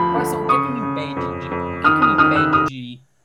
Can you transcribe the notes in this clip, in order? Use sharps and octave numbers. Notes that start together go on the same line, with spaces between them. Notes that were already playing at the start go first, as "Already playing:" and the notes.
Already playing: D2 F3 B5
D3
C#3 C#6 D#6
C#3
F2
F2
D#3 D#6 F6
D#6 F6
D#3 D#6 F6
E6 F#6
D#6 F6